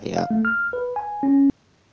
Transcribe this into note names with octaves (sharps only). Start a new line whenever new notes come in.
F5
A3
F6
B4
G#5
C#4